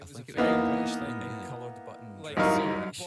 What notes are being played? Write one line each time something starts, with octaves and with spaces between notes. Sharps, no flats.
E3 A#3 B3 D#4
C2 F#2 D#4 A#4 F5 C#6